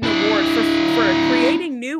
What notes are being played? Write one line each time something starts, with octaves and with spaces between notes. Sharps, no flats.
D4 E4